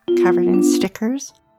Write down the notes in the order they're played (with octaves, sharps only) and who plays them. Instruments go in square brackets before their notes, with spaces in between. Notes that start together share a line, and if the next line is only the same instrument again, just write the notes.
[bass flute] B3 [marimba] F4
[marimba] D4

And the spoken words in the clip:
covered in stickers,